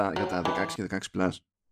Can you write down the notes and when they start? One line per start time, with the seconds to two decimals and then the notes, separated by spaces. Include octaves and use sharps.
0.16 F#3
0.45 E3